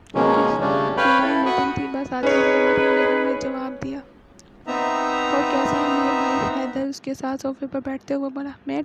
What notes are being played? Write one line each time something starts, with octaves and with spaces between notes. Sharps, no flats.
B2 D#3 F3 G#3 A#3 C#4
C#3 G3 A3 C#4 D4
B4 C#5 F5 G5 B5
E4 A4
F#4 B5 C#6 D#6
C#4 D#4 G#4 B4 C#5
B3 C4 D#4 E5 A#5